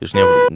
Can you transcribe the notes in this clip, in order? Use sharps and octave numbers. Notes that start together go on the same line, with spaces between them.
B4